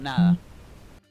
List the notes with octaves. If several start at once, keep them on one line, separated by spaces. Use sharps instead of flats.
F3